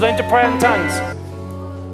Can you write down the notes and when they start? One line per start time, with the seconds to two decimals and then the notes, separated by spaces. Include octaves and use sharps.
0.04 D#5 A5
0.43 C4 B4 B5
0.64 D4 C5 F#5 F6 B6